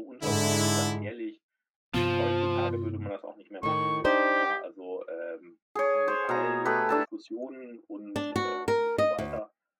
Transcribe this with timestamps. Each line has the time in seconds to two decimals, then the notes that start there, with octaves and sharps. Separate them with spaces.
0.23 G#2 D3 E4
1.94 G2 C3 F3 B3 F4
3.63 A2 D#3 C#6
4.04 D4 D#4 G4 C5
5.75 G#4 C#5
6.08 C5 C#5
6.29 B2 A#5
6.65 A3 G4 B4
6.89 D4 A4 A5
8.16 D4
8.36 F#4
8.68 A#4
8.98 D#5
9.18 D2